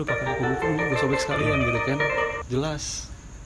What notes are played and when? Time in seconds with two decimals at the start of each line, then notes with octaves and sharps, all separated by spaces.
0.08 A#4 D5
0.26 G4 A#4
0.43 F#4 A4
0.62 A4 C5
0.79 A#4 D5
0.92 D5
0.95 A4 C5
1.13 A4 C5
1.31 D5
1.38 D#5
1.46 D5
1.53 D#5
1.61 D5
1.68 D#5
1.75 A#4 D5
2.00 A#4 D5
2.10 C5
2.17 A#4 D5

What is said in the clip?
udah pakai aku bukong nih, gue sobek sekalian gitu kan. Jelas.